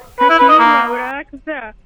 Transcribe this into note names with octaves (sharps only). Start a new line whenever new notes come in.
B4
E4
B4
D#5
A#3